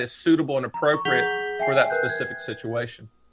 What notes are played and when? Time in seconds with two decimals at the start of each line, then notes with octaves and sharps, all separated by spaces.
0.74 A#5
0.94 C#6
1.05 G#4 F#5 G6 B6 F7 G7
1.59 E5 G5 G#5 C7
1.90 A#4 B4 F#6 G6
2.09 G#6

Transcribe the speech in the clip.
is suitable and appropriate for that specific situation.